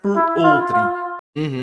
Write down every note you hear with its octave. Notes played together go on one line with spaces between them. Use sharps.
E4
F4
F4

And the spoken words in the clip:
por outrem. Uhum.